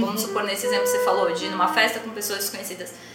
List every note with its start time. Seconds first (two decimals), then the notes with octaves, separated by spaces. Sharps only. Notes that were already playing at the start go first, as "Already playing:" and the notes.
0.25 G4
0.62 B4
1.39 D#4